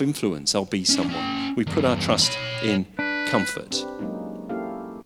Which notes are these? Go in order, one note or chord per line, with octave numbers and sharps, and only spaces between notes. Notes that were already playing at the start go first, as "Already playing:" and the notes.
C#4 D4
C#4 G5
E2 G2
C#5 B5
D4 B4
C4 D4 G4 B4
F#3 G#3 A#3 C#4 D#4
A#3 C#4 E4 G4 A4 F5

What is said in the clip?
influence, I'll be someone. We put our trust in comfort.